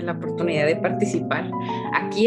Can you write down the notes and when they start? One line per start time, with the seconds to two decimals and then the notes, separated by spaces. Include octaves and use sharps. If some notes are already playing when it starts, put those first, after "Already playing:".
Already playing: A2 B3
0.09 E3
0.24 B3 A4
0.41 G3 D5
0.56 B2 D#5
0.72 G#3 E5
0.88 B2 F5
1.05 C4
1.21 A#2
1.36 F#3
1.52 A#2 B5
1.68 A3 A#5
1.84 D3 G#5
2.00 G3